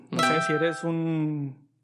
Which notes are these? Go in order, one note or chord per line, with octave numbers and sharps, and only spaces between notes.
E5 G5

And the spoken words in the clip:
No sé, si eres un...